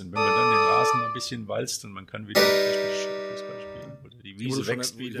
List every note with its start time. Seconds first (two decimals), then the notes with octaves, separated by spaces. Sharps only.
0.16 A4 D5 D#6
2.35 G3 D#4 G4 A#4 B4